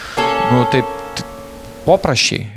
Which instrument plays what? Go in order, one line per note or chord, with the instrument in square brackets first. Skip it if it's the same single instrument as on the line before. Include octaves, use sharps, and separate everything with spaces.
[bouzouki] A#3 C#4 A4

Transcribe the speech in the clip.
nu taip poprašiai.